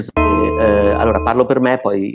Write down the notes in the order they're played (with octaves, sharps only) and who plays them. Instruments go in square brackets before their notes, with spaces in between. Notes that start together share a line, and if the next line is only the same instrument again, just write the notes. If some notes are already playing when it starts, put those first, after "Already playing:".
[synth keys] D#2 D#4 A4 E5 C6 D#7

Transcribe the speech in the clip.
senso che, eh, allora parlo per me, poi...